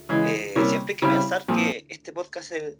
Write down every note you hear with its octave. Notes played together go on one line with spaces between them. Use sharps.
C#3 E3 G#3
C3 G3 A#3 C#4
C#3 G3 C4 E4
A#2 F3 C4